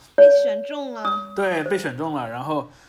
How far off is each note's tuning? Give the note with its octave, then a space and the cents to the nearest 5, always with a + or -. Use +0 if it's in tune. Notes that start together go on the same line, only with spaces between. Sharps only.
C#5 +40
D#6 +30
C5 +5